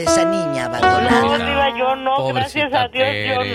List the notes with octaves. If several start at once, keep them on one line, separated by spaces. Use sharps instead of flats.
E4
F#4
A#3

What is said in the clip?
Esa niña No, abandonada. diva, yo no, Pobrecita gracias a Dios, yo Tere.